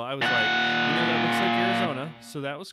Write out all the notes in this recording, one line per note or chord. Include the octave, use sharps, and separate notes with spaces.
A#2 F#5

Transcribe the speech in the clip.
I was like, you know, that looks like Arizona. So that was